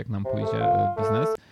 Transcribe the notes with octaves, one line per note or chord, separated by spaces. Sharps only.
C3
A3
F4
A3